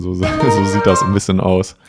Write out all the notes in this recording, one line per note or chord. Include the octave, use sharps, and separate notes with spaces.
D#4
A#4
A#4
G3
C5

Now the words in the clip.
So, so sieht das ein bisschen aus.